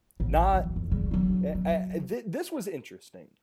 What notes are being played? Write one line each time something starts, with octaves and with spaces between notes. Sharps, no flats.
A1
E3 F#3
F2
C#3 G3
F#3 D4
F#3